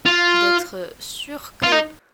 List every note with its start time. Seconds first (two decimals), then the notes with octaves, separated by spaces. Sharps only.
0.06 F4
1.63 F4
1.72 D#4